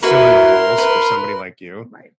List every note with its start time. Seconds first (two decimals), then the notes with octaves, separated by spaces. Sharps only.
0.03 E4 F#4 A#4 B4 C6
0.78 B4